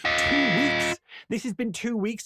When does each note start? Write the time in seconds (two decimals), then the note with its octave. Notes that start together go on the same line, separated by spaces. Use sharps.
0.05 F4 D#5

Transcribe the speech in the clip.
two weeks? This has been two weeks.